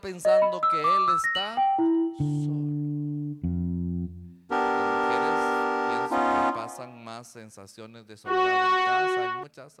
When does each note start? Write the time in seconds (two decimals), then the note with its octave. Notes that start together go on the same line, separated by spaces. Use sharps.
0.25 D#5
0.42 B5
0.63 E6
0.84 D6
1.08 E6
1.24 A#6
1.35 F#7
1.57 G5
1.79 E4
2.20 D3
3.44 F2
4.51 B3 D4 G4 A#4
6.11 B3 C#4 D#4 F4
8.29 F#4